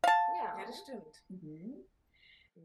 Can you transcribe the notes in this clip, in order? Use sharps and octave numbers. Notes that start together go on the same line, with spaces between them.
F5 A5